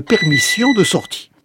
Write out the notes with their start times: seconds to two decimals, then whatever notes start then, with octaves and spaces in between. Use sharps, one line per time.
0.10 B6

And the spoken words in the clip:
permission de sortie,